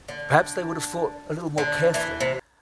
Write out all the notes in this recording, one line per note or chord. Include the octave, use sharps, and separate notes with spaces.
D3
D3
E3
C3